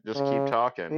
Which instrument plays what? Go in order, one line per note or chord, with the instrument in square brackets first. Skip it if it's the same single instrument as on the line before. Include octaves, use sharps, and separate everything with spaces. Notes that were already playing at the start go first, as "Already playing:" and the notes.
[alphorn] C#3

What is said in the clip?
Just keep talking.